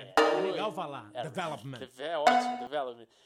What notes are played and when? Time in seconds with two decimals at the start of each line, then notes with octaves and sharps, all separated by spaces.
0.17 D#4 A#4 D5
2.27 B3 F#5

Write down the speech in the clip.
É, eu- legal falar. é, development. É ótimo, development.